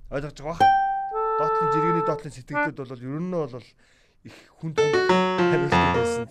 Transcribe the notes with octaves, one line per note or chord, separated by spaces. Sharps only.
G5
A4
D4
A4
F#4
F#3
F3
F2
A#3